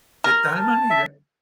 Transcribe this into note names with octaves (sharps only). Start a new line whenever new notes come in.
A#4
A5
E5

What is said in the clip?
De tal manera